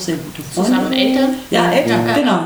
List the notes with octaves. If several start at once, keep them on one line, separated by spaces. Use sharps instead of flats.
C4
F3
A#2